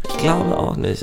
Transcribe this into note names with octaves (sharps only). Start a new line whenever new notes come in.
A#3 D#4 E4 G4 C5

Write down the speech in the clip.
Ich glaube auch nicht.